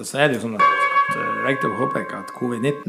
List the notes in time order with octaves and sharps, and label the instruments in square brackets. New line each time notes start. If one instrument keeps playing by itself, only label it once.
[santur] C5 C#5